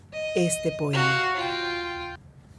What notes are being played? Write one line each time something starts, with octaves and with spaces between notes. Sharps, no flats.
D#5
F#4 F5
F4 G5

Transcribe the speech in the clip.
este poema.